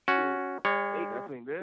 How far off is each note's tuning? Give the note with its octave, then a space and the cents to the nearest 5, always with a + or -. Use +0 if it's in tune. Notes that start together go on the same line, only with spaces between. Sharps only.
C#4 +0 F#4 +0
G3 +45 C#5 +0